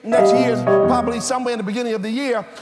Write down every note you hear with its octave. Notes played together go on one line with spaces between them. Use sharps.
E5
G3 D#5 F5
B2
B2
G3 C#5 D#5
E2